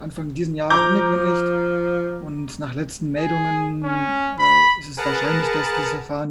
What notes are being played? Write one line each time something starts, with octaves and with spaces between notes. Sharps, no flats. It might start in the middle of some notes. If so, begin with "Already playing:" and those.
F3 A#5 D6 G6
G#4
C#4
B5
G#4 A#4 B4 F#5 A5 A#5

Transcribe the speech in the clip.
Anfang dieses Jahres angekündigt. Und nach letzten Meldungen äh, ist es wahrscheinlich, dass dieses Verfahren